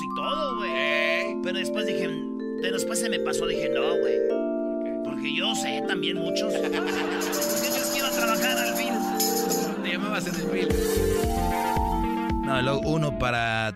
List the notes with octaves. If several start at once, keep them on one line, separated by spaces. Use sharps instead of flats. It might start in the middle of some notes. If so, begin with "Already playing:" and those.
Already playing: G3 C4 F4 C6
D6
E6
D6
A#3 F4 C6
E5
D5
A3 C4 F4
D5
A4
G4
A3 C4 E4
A4
A#4
A3 D4 F4 C5
A#4
G4
A4
A#3 E4 C5 D5
A#4
G4
A4
G4
A#4
A#3 D4 F4 E5
A3 C4 E4
G5
D5
A4
G3 A#3 D4 F4 G4
E5
D5
C5
A#4
G3 D4 F4 A4
A#3 E4 D5
G3 A#3 D4 F4 D5
F5
G3 A#3 D4 F4 G5
G5
A4
A#4
G3 C4 E4
G3 D4 F4 A#4
A4
A4
G4
A4
A#3 E4 F5
G5
A5
A#5
A5
A5
G3 A#3 E4 A5
A3 D4 F4 E5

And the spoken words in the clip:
y todo, güey. Pero después dije, pero después se me pasó, dije, no, güey. ¿Por qué? Porque yo sé también muchos. ¿Por qué crees que iba a trabajar al fin? Te llamabas en el film. No, el- uno para